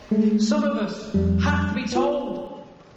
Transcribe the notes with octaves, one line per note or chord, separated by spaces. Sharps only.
G#3 A3
F2 G3
B3 F4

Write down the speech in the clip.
Some of us have to be told.